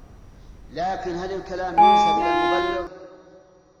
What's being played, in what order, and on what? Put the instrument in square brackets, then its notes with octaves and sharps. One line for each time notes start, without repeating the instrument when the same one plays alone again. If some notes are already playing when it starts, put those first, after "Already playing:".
[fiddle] G#3 D6 [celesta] G#5
[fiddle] F4